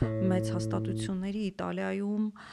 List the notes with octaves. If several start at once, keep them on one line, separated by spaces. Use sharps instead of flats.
A2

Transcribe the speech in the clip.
մեծ հաստատությունների Իտալիայում,